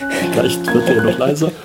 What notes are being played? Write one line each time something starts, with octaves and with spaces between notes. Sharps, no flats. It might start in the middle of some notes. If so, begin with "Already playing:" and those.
Already playing: C#4 F#6
F3
A#3 G#6
F#6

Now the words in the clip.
vielleicht wird er noch leiser.